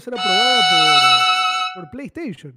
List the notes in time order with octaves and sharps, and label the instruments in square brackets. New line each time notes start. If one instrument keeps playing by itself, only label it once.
[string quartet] F#5 E6